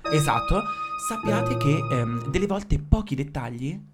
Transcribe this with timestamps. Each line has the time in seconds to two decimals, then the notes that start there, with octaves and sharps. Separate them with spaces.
0.04 E4 D5 D#6
1.23 A#2 E3 D#4 C#5